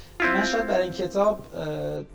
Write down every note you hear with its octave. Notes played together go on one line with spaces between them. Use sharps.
C4 E4 F4